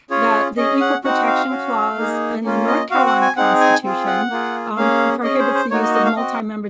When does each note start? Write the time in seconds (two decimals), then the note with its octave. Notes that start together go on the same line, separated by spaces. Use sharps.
0.10 C#4 F4 G#4 C#5
0.57 C#4 G#4 D#5
0.81 F#5
1.04 C4 D#4 F#4 F#5
1.27 F5
1.50 C#4 F#4
1.97 A#3 D#4 G#4
2.44 A#3 C#4 F4
2.67 D#5
2.91 C4 F#4 F5
3.06 F#5
3.22 G#5
3.37 C4 D#4 G#4 F#5
3.60 G#5
3.84 C4 F4 G#4
4.07 F#5
4.30 A#3 F4 G#4
4.77 A#3 C#4 G#4 F5
5.23 C#4 G#4 D#5
5.39 C5
5.55 C5
5.71 A#3 D#4 F#4 C#5
5.83 D#5
5.94 D#5
6.06 F5
6.16 C4 F#4 D#5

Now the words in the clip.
that the Equal Protection Clause in the North Carolina Constitution um, prohibits the use of multi-member